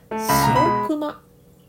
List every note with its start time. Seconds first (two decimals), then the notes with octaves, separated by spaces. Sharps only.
0.11 A3
0.29 C#2 B5
0.42 B2 A#5
0.56 B5
0.66 G#3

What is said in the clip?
白クマ